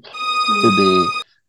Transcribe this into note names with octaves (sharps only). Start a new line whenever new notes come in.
D#6